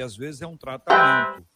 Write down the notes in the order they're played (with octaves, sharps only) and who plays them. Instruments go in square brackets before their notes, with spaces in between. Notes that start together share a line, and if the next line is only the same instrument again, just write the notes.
[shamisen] G3 G#3 G5 [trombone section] C4 E4 B4